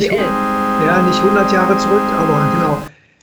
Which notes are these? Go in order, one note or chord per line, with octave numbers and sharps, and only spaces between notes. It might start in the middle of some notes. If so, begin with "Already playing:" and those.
G3 G#3 C4 D#4